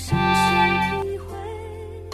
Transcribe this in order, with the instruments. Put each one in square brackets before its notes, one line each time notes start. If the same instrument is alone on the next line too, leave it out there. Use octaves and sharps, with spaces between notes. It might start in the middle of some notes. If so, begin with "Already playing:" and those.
[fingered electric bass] C#3 F#3 [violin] G4 A5